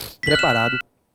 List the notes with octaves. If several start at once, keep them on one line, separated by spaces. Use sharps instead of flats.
F6 F#6 B6 E7 F#7